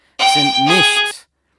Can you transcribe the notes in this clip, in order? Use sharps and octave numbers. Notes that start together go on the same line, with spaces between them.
G5
G#4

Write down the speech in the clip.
sind nicht